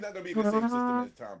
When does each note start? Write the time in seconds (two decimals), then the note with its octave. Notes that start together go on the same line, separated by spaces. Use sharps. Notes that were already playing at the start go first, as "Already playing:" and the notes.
0.34 A3
0.43 G#3
0.52 A3
0.61 A#3
0.70 B3